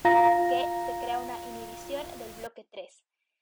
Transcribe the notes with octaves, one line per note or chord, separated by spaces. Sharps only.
F4 F5 A#5 A#6